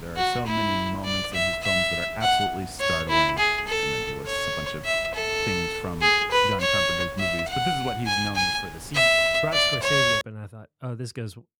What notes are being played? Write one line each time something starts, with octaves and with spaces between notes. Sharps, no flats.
F#4
E4
D5
E5
E5
F#5
C#5
E4
G#4
A4
C#5
E5
A4
G#4
B4
C#5
E5
F#5
G#5
G#5
E5
D5
C#5